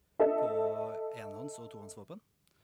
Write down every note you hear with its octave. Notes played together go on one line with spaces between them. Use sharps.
A4 D#5 E5